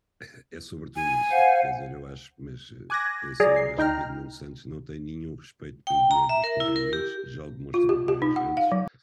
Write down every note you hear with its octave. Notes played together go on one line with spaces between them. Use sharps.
G#5
C5 F5 F#5
G#5 D6 F#6 G#6 A#6
F#3 G#4 D5 A#5
C7
D2 D#4 G5 A#5 F6
G5
A#5
E5
A#4
E4
A#4
G4
F4
G4
G4
D#4
F#5
F5
F#3